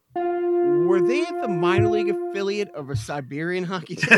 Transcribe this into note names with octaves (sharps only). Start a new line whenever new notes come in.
F4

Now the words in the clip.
Were they at the minor league affiliate of a Siberian hockey team?